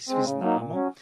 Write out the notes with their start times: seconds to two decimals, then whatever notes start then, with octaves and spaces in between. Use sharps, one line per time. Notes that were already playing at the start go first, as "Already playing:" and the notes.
0.09 G#3 C4
0.25 C#3
0.40 F#3 A#3 D#4
0.56 A#2
0.72 F#3 C#4